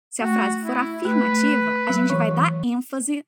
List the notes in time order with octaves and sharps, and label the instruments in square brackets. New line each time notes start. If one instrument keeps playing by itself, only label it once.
[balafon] A3 [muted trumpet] F#4
[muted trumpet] E4
[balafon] A3 [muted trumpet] B4
[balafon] A3
F#3
E3
E3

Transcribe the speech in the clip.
se a frase for afirmativa, a gente vai dar ênfase